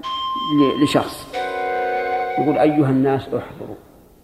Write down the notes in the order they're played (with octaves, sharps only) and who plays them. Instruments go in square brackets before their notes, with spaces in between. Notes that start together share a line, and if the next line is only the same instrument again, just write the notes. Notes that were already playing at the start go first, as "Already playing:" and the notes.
[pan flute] C6
[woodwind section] F#2 B4 C5 [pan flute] F#5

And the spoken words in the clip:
لشخص. يقول أيها الناس احضروا